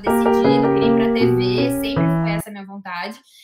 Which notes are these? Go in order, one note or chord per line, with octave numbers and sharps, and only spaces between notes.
A#3 G4 A#4
G4 A#4
C#3 G#4 B4
G4 A#4
A#3
B2
C#4
E3